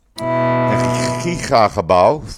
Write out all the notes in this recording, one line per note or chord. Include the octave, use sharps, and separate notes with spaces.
B2 E4